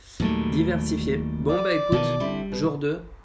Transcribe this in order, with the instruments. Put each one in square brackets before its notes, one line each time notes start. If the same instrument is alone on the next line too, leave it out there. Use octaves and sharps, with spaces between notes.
[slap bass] D#2 A#2 D#3 [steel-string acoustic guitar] F#3 G3 A3
[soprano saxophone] D5
[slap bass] B2 D#3 E3 [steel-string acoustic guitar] A#3 A5
[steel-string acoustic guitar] D3 C4 E4 [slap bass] G3
[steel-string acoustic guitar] B2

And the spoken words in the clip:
Diversifier. Bon, bah écoute, jour 2.